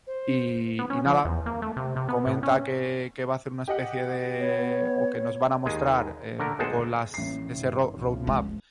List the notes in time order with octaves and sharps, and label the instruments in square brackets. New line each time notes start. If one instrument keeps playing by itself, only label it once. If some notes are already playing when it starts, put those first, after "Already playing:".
[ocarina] C5
[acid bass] B3
C#4
F3
E2
A#3
A3
C3
C3
B3
A2
C#4
[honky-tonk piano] G4 D#5 F#5
[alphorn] B3 [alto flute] C#5
[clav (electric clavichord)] D#2 G#3 G#5
D3 A3 A#4 A#5
B1 G#3 C5 F#5 G#5 A5
[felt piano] A1 C7 [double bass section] A#3
[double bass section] G2 C3 D#3
C#2 B2 F3
[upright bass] G#3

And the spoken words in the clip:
Y nada, comenta que, que, va a hacer una especie de, o que nos van a mostrar eh, un poco las, ese roadmap